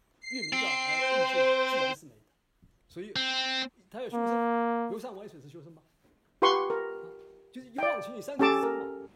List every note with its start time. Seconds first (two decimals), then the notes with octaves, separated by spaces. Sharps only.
0.21 C7
0.53 C4
0.97 C5
3.16 C4
4.14 A#3
6.42 F4 G4 B4 F#5 C6 C#6
6.70 A#4
7.78 D5 G5
8.39 C#4 G4 A4 A5 D6
8.63 A#4